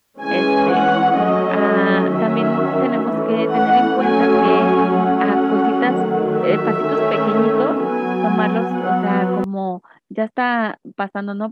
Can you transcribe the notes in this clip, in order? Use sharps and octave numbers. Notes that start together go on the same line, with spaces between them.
E3 G#3 C#4 G#5
F#5
F#3 A3 C#4 D#5
D#3 F#3 C#4 E5
E3 A3 C#4
F#5
F#3 A3 C#4 G#5
G#5
F#3 A3 C#4 F#5
D#3 F#3 A3
E5
D#3 A3 C#4
F#3 B3 G#5
F#3 B3 F#5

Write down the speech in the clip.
Este, Ah, también tenemos que tener en cuenta que a cositas, eh, pasitos pequeñitos, tomarlos, o sea, como ya está pasando, ¿no?